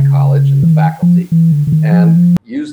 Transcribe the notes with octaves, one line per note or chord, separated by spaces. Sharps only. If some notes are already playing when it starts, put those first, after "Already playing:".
Already playing: C#3
E3
D#3
F3
E3
D3
D3
D#3
F3
E3
F3